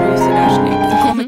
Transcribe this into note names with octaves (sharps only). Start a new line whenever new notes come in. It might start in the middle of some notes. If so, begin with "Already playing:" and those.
Already playing: C3 F3 G#3 F5
A#5
G#5
G2 D3 G#3 G5
G5
G5
G#5